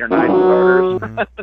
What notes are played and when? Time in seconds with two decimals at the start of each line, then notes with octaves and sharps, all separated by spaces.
0.10 F#2
0.16 E3
0.22 B2
0.27 G2
0.33 F#3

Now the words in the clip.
or nine starters because